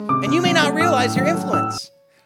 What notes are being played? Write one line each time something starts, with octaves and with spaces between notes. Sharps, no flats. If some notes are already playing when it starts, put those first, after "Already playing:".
Already playing: G#3
C3 D6
C3
F#3
A3
A2 E6
A2
F#3
A3
A2 E6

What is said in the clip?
And you may not realize your influence.